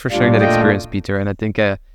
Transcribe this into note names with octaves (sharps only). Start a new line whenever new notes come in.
A2 G3 D4 F4
A#2 A3 D4 F4 D#5 G5